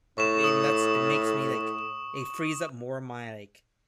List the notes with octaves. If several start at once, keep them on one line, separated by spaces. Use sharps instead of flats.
A2 C#6 E7
D#6